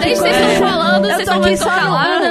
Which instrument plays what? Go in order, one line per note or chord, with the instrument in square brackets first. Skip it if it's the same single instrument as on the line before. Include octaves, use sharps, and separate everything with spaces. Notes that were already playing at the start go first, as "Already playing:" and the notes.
Already playing: [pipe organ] F3 A3 E4 G4 D5
[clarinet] B3
G3
G3
E3